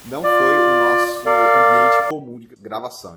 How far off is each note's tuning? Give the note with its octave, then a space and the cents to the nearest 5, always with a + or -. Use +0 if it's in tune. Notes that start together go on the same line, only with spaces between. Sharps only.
F4 +10 D5 +15
A#4 -35 D5 +0 F5 +0